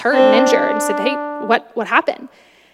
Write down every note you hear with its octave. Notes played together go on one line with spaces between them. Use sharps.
C4 D4